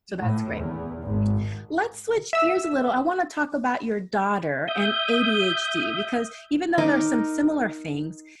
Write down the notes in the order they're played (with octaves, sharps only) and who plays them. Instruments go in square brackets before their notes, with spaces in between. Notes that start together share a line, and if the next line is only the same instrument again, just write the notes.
[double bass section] A2
E2
G#1
[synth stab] E5 E6
[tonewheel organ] E5 D#6 G6
[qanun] D#4 A#4 D#5 D6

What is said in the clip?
So that's great. Let's switch gears a little. I want to talk about your daughter and ADHD because even though there are some similar things,